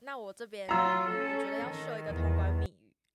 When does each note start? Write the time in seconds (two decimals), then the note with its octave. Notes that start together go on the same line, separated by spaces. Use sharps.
0.69 F#3 F4 A#5 E6
1.09 C#4 A4
1.63 D#3
2.09 E2